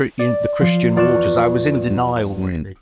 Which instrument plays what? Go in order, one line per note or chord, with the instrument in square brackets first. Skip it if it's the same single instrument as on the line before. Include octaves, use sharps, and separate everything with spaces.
[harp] D5
F3 C7
E2 F4 D5 C#6 F#6 E7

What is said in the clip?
the Christian waters. I was in denial, hmm. really.